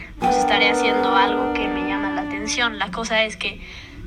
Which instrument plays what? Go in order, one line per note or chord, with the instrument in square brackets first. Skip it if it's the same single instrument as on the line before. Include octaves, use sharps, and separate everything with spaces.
[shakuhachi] B3 [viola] D4 [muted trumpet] A#4 [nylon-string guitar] B4 G5 G#5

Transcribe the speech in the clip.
pues estaré haciendo algo que me llama la atención. La cosa es que